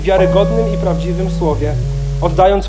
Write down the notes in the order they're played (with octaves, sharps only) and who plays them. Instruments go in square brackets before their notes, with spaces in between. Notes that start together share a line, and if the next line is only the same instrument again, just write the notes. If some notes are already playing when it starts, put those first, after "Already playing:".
[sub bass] E3 [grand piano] C#5
[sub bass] G#2
A2
B2
C#3